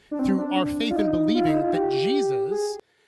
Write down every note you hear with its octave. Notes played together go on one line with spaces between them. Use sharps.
D4
C4
D4
F4
D#4
F4
D#4
F4
G4
G#4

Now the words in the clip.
through our faith and believing that Jesus